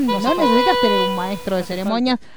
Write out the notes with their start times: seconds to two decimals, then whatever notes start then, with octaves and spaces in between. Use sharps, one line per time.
0.09 B4
0.26 C5
0.42 B4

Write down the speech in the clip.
No no, necesitas tener un maestro de No ceremonias,